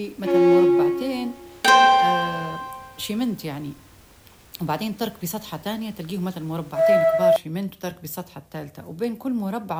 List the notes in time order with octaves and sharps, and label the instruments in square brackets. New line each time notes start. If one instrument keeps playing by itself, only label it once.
[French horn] C#4 [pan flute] F4
[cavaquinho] C5 G5
[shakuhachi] E5